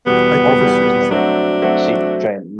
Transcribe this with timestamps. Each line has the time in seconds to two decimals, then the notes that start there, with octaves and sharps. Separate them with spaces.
0.06 E2 B2 G3 B3
0.58 E2 B2 G3
1.10 F#3 A3 C4 D4 F#4
1.62 F#3 A3 C4 F#4